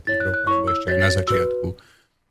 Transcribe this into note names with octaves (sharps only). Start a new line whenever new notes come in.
E4 C#5 A6
F#6
F#6
E4 C#5 C#6
E6
F#4 C#5 A6
A6
F#4 B4 E6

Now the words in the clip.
rokov, alebo ešte aj na začiatku e,